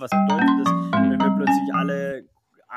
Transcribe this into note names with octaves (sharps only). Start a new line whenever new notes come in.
G3 G5
A#5
A#3 C#4
C6
F3 C#6
G#3 C4 C6
G3 A#5
C#4 G#5
F3